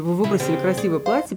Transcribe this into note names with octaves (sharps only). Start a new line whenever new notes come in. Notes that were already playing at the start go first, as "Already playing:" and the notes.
C#3 E4
C#3 G3 C4
G#4 D5
C5 F5